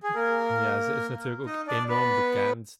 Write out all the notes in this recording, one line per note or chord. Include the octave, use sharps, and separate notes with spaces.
G#4
A#3 A#4
D#4 D#5
D4 D5
B3 B4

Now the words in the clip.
Ja, ze is natuurlijk ook enorm bekend.